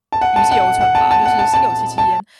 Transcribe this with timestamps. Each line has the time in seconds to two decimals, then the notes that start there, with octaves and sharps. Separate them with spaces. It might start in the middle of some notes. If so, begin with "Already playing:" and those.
0.12 A5
0.21 F#5
0.36 A5
0.51 F#5
0.81 F#5
0.95 A5
1.11 A5
1.25 F#5
1.39 A5
1.54 A5
1.98 A5